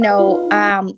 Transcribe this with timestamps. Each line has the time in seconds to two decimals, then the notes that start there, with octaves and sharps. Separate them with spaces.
0.02 F5
0.10 B4
0.19 F4
0.28 D#4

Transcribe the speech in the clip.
know, um,